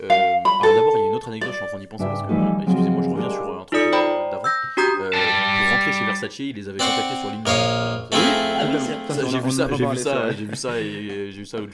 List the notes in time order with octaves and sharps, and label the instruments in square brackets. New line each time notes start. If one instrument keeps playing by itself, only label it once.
[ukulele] F5
B5
A4
D5
[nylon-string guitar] G#2 C#3 D4 B4 E5 G5
E3 F3 G3 A3 D#4
C#3 F3 F#3 G#3 C4 C#4
G#3 D4 G4 G#4 A#4 F5
[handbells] D#4 F4 A4 D5 D#6 C#7
C5 D5 G5 A#5 B5
E6 G6 A#6
D4 F#4 G4 A#5 D#6 G6
[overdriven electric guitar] G3 A5
[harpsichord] C4 D5 F#5 C6 C#6
A#1 A#4 C#5 F5 D#6
A3 C4 E4 F4 G#4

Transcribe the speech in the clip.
euh, Alors d'abord, il y a une autre anecdote, je suis en train d'y penser parce que, voilà, excusez-moi, je reviens sur euh, un truc euh, d'avant. Euh, pour rentrer chez Versace, il les avait contactés sur LinkedIn. Voilà, donc ça, Oui, c'est- Ah oui, j'ai vu ça, a j'ai vu ça, j'ai vu ça et j'ai vu ça l'autre